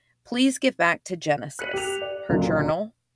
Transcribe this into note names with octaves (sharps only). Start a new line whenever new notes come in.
F#6 B6 C#7 D#7 F#7
G4 F7
D5
C#2 A#2 D3 F#3